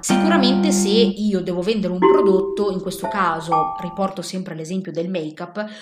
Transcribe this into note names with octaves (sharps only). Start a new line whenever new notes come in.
G3 F4 G5
E4 F#4 G4 B5 C6
C5 E5 A5
G5 A5 D6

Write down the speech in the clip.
Sicuramente se io devo vendere un prodotto, in questo caso riporto sempre l'esempio del make-up,